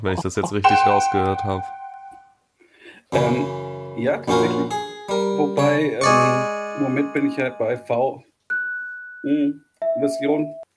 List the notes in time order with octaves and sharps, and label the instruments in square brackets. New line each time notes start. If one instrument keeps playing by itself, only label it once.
[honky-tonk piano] F#5 G5 C6 E7
[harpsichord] F#2 C#3 E3
A#1 F#2 C#4 F4 F#4 A#4
G#4
G3 A#4
C#3 C#5
G#3 D5 C#6
[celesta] F#6
E5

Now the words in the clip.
Wenn ich das jetzt richtig rausgehört habe. Ähm, ja, tatsächlich. Wobei, ähm, im Moment bin ich ja bei V hm, Version